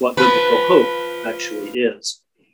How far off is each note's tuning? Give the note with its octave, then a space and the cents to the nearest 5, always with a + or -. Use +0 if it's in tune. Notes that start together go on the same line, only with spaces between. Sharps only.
F3 +0 B4 +0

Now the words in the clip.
what biblical hope actually is.